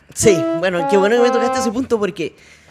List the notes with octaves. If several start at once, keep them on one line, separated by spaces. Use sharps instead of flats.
E4
C#4
C4